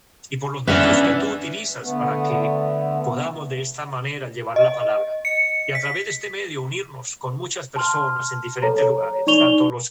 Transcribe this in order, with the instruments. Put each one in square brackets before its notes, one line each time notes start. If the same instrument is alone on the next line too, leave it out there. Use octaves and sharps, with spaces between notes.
[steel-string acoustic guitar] C#4 D4 [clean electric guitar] B4 E5 F#5
[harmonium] D3 A3 B3
[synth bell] D#5
C#7
B6
[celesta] A5 C6 F6
A4 C#5 A#5
C#5
D#4 D5 C#6 F7 G7